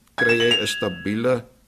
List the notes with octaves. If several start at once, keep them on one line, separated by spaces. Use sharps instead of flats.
G#6
E7
F#7
F7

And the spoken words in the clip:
kry jy 'n stabiele